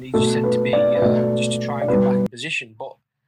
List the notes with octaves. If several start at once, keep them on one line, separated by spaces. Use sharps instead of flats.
B2 A3 A4
B4
D5
B4
B2 A3 D5
D5
B2 G3 B4